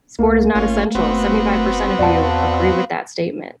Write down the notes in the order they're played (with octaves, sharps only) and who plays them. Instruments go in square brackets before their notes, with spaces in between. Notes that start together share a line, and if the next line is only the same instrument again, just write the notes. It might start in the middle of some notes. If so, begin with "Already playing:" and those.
[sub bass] C2 [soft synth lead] A3 [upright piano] A#3
[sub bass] G#1 [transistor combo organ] C#4 F4
[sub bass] F#1 [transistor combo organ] B3 C4 F#4
[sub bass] E2 [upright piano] D5 F#5 A5 [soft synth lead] F5